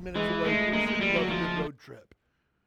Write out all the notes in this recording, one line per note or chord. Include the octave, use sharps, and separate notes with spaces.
E3 G#3
G#3 A3
G#3 A#3
G#3
G3
F#3
F3